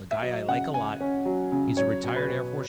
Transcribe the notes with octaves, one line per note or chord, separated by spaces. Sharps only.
E5
F#3 D#5
C#3 F#5
C#3 G#5
C#4
F#3
C#3
F#3 C#5
B2
B4
B2